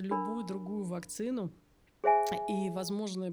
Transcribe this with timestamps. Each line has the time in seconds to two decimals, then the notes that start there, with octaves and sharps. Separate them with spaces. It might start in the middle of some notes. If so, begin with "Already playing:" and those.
0.11 D4 A#4 B5
2.04 G#4 C5 E5 G#5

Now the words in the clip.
любую другую вакцину, и возможные